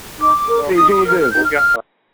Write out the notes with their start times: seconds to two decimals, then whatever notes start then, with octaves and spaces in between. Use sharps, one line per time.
0.19 D#4 D6
0.48 A#4
0.76 D#4 D#6
0.90 D#6
1.05 A#4 F6
1.19 F6
1.31 D#4 G6
1.44 F6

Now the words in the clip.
Peace, who is this? Organa.